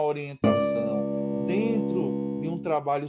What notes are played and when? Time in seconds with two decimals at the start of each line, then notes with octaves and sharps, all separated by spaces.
0.44 C#2 D5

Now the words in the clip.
orientação, dentro de um trabalho